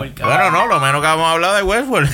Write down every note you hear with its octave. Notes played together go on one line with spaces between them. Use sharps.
C#6
F#5
C6
A#5
D6